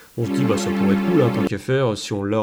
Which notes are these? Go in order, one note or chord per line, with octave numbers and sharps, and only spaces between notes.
G3 C#4 F4 A4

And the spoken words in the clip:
on se dit bah ça pourrait être cool hein, tant qu'à faire si on l'a